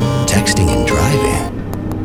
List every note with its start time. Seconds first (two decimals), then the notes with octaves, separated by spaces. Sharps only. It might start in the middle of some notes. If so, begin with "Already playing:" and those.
0.01 G#3 A#4 D5
0.34 G#3
0.67 A#2 A#4 D5
0.90 G#4 C5
1.01 C4
1.12 G#4 C5
1.34 F4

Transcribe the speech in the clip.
texting and driving.